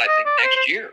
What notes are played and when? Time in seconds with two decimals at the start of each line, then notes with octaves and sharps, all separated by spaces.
0.07 D#5
0.25 D5
0.39 A#4
0.44 C5
0.56 C5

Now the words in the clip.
I think next year.